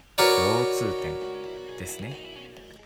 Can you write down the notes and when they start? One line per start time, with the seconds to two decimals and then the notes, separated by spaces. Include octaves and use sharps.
0.18 F#4 A#4 B4 C#5 D5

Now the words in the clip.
共通点ですね。